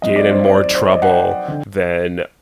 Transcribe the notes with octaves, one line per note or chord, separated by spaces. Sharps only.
F#3 C4 D#4 D#5
D5
C5
D5
C5
D5
D#5
F#5
G5
D3